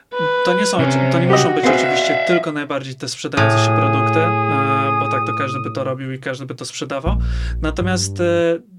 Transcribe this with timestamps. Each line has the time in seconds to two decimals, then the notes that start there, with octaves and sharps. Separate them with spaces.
0.14 B4
0.79 C3 C#4
1.30 F#4 G4 D#5
1.64 B3 C4 G#4 E5 F5
3.37 A2 G#4 D#6
7.06 A#1
7.81 G2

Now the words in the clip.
To nie, są, to nie muszą być oczywiście tylko najbardziej te sprzedające się produkty, yy, bo tak to każdy by to robił i każdy by to sprzedawał. Natomiast yy,